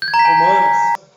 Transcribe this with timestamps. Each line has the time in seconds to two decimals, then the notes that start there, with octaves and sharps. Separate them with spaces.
0.02 G6
0.08 G#6
0.14 A#5
0.19 B6
0.25 G#5